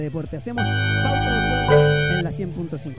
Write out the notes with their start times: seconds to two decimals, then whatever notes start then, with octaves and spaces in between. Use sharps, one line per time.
0.58 G#1 F#5 G5
1.68 D3 A4 D5